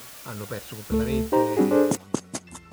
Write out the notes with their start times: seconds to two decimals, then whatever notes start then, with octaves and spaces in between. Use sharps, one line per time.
0.90 C#2 A3 A4
1.32 D#4 G4 C5 A#5
1.57 G3 C4 D4 F#4 G#4
1.71 D4 G#4 A4 C5